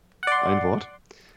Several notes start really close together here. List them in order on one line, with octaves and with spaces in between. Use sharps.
F#5 D5 C6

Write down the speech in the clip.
Ein Wort.